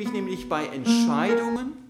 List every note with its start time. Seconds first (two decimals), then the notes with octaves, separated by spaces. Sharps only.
0.05 B3
0.86 A#3
1.28 A#4 G#5